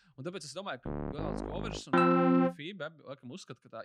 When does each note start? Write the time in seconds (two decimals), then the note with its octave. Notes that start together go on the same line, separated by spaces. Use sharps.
0.85 D1
1.18 G#1
1.93 F3 C4 E6